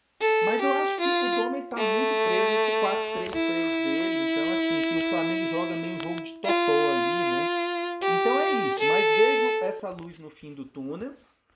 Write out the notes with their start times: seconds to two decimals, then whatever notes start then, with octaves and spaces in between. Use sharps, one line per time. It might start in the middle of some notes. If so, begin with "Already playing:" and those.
0.22 A4
0.61 G4
1.00 F4
1.77 A3
3.33 E4
6.45 F4
8.02 G4
8.79 A4